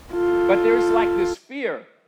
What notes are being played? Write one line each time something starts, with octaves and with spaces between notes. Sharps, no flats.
F4 A4